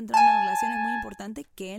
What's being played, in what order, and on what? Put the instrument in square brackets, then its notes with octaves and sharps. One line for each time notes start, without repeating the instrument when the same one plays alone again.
[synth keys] G#5 A5